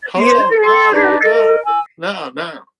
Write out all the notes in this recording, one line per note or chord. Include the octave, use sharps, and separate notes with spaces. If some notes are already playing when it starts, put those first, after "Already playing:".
C5 C#5 C6
G5 C6 E6
D4 D#4 B4 D5
A#4 D#5
G#5 E6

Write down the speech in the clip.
Hold on. Now, now,